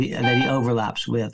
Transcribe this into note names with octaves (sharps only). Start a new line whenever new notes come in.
G5